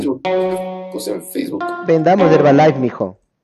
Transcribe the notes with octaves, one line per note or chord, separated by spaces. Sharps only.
F#3
F4
D3 F#3 C4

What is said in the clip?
Facebook, puse, puse en Facebook. Vendamos Herbalife, mijo.